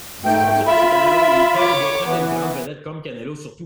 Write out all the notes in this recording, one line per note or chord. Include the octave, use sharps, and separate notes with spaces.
G#2 A3 G5
F4 E5 B5
C#5 D6
E3 B3